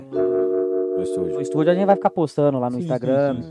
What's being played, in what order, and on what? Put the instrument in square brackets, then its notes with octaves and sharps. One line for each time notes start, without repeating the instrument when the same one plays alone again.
[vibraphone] D4 F#4 A4 A#4 E5